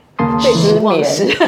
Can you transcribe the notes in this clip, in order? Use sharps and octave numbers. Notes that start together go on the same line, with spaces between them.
D#2 C#3 A#3 A5 C6 D#6
E3